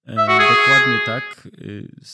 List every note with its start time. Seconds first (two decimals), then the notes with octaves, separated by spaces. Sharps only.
0.18 E5
0.29 F#4
0.39 G#4